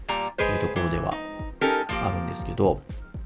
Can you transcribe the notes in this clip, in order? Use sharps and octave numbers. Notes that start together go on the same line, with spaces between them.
A#2 G3 A#5
G#3 G#4 B4 C5
E3
D#4
C#4 D#4 G4 A4 A#4
F3 A#3 G4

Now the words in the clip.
いうところではあるんですけど、